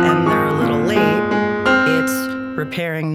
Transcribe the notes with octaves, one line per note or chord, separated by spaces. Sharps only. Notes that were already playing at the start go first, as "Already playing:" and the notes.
Already playing: F3 C4 F#6
D#6
G#3 C#6
A#2
G#3
G#3
C4 F6